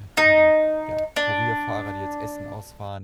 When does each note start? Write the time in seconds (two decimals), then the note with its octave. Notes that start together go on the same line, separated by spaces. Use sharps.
0.17 D#4
1.16 D4